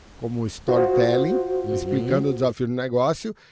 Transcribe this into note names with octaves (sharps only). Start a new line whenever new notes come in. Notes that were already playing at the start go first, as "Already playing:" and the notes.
F4 F#4 C5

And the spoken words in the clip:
como storytelling, uhum. explicando o desafio do negócio,